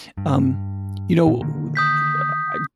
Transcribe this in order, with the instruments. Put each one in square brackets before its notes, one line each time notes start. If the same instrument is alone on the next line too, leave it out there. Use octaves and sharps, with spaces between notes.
[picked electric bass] G2
A#2
D3 D#3 A#3
[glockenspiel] D#6 G6 B6